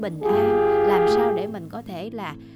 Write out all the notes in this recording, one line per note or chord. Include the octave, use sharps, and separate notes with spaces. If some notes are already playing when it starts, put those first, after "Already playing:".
F4 G4 G#4